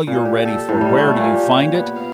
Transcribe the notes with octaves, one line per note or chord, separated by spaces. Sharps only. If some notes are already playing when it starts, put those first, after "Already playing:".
A#2
G4
A4
A2
G3
A3
A#2
G4
C#5
B3
F5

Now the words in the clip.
you're ready for where do you find it?